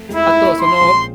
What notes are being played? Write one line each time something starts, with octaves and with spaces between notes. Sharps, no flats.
E4
C6